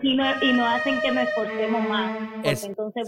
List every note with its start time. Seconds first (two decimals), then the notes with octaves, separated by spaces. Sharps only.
0.22 D#5
1.46 A3